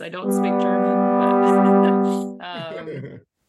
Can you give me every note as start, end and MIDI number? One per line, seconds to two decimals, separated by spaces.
0.24 2.40 55
0.24 2.40 59